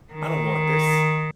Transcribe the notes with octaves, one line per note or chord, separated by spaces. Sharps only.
D#3